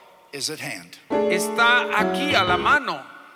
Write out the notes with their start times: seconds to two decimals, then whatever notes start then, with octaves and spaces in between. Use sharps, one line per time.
1.10 A3 D4 G#4
1.98 F#3 E4
2.30 A2 F#7
2.47 C#2